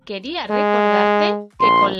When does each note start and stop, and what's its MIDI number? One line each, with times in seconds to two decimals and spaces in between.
0.50 1.42 56
1.60 1.92 34
1.60 1.84 84